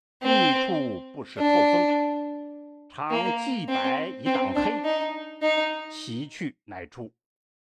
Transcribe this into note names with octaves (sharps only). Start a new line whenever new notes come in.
C4
D4
A#3
C4
C4
D4
D#4
D#4